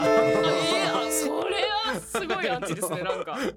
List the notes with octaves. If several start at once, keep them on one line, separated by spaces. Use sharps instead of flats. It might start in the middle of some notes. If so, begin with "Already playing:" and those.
A4 C5 E5